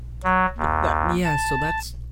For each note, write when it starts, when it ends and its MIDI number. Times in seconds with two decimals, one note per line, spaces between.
0.24 0.46 54
0.58 1.11 39
1.25 1.79 81